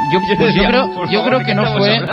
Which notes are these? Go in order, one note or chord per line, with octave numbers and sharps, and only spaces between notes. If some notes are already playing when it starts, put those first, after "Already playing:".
Already playing: A5
F#3
G3 A5
G3
F#4
A3 F#5
C#3
C#3
B3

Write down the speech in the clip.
Yo, pues yo decía, creo, por yo favor, creo ¿de que no fue, hablando?